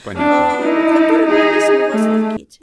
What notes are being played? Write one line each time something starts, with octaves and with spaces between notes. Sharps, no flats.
D4
D#4 E4
D#4 G#4
A3